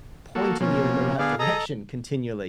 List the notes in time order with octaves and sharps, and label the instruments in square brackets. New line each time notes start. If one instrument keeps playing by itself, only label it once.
[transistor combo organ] A#3 F#4 A4
[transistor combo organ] B2 F3 A#3 [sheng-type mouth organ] C#4
[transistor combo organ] D3 B3 D5 [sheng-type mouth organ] G#4 F5
[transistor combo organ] G#4 D#6 [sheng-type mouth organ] A4 D#5 A#5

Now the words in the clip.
pointing you in the right direction continually.